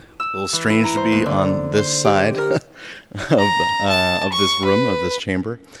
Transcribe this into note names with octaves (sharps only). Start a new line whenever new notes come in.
E6
E3
E4
A#5
C5
D#2
D3
C5
G4
A#4
A#5
A5
C#6
B4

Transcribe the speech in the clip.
A little strange to be on this side of, uh, of this room, of this chamber,